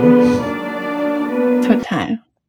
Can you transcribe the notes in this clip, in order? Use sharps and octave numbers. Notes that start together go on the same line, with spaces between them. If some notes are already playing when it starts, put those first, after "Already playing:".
Already playing: D3 F3 G#3 B3 D4 B4
D#3 F#3 A#3 D4 D5
F#3 A#3 B3 D4 B4